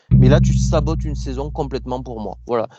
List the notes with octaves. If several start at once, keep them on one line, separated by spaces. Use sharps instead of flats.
A#1 C3 G3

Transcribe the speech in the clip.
mais là, tu sabotes une saison complètement pour moi. Voilà.